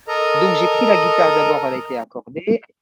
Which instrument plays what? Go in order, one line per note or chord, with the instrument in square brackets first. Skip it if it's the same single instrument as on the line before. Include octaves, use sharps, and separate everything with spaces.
[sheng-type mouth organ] A4 A#4 D#5 A#5